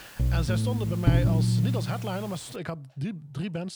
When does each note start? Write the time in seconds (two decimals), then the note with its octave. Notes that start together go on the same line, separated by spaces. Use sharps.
0.19 B1
0.48 A2
1.07 A1 B2 D4
1.24 A#2 F#3